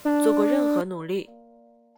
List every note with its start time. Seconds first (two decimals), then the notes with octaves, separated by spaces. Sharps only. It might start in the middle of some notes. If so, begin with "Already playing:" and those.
0.05 D4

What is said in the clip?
做过任何努力，